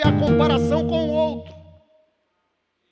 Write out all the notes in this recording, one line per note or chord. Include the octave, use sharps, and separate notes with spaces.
G2 A#2 D3 G#3
F2 D#3 E3 A#3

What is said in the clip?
a comparação com o outro.